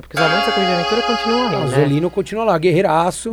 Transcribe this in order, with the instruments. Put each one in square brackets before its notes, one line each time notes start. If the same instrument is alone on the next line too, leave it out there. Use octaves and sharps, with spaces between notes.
[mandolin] C#4 F5 G5 [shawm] G#4